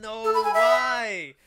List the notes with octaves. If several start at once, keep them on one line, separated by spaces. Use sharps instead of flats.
A4
B5
G#5
E5